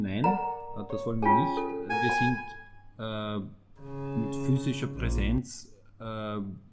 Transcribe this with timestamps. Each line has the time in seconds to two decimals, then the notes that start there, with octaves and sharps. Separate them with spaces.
0.24 A#4 D5 F#5 A#5
0.90 C#5
1.22 C#4 F4 G#4 G5 G#5
1.57 A4
1.90 F#4 A#4 G#5
2.09 G5 B5
3.80 C#3
4.95 A#1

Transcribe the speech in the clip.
Nein, äh, das wollen wir nicht. Wir sind äh, mit physischer Präsenz äh,